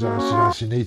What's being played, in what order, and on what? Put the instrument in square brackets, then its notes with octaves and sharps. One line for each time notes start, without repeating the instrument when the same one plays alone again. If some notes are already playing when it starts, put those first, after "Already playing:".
[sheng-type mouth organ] A#3 [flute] F#4
[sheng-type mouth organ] C#4
F4